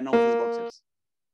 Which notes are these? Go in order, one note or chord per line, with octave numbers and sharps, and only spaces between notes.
A#3